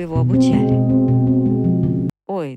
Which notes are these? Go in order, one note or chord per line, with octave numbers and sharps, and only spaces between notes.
B2
C4
G#3
B2
C4
B2
C4
G#3
F3
C#3